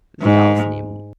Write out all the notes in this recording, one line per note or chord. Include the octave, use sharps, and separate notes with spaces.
G#2